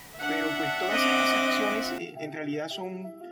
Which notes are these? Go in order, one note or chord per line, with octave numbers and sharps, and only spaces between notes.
D4 E5 F#5
C4 D#5 D6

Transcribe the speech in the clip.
Pero pues todas estas acciones eh, en realidad son,